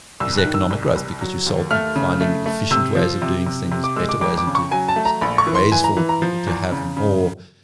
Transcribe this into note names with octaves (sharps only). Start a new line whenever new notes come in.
C2 E6
F#6
D#3
E6
C2
C2
F#3
D#2
A3 F6
C#3
A3
A3
C3 E6
F3
C3
C3
C3
D6
G#3 E6
D6
F2 D6
D6
C#3
C#6
F#3 G#5
A5
A3
A#5
A#1 B5
C#6
E3
C6
E3 G#5
A#5
E3
A#5
F3
E2
C#3
C#3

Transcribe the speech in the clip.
is economic growth because you solve you finding efficient ways of doing things, better ways of doing things, ways for people to have more